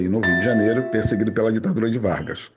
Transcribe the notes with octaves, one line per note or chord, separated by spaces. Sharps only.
F4 F#4 E5 A6